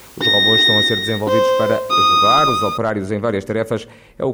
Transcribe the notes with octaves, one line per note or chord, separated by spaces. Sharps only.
A#6
C5
D#6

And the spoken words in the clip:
Os robôs estão a ser desenvolvidos para ajudar os operários em várias tarefas, é o